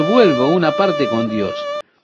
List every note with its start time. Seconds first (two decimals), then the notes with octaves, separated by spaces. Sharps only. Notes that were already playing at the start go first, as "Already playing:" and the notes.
Already playing: D5
0.61 D5
1.29 D5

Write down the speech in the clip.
vuelvo una parte con Dios